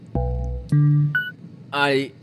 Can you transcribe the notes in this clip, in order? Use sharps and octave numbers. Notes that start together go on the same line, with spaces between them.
B1
D3
F#6